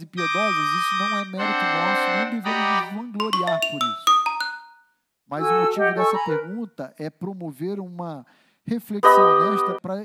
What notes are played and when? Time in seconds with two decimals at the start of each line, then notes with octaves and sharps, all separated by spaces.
0.17 D6 D#6 G6 A#6
1.38 C4 D4 C5 F#5
2.45 F#4 G4 D5 D#5 A#5 B5
3.20 C6
3.33 C#6
3.47 E5
3.62 F7
3.81 E6
4.07 D#6
4.26 A#5
4.41 F#6
5.39 F#4 A4 G#5 E6
5.78 G4 D#5 F#5
5.97 A4 G#5 C#6 E6
6.13 G#5 A#5 B5
6.28 A#4 B4
9.03 B3 G4 D#5 B5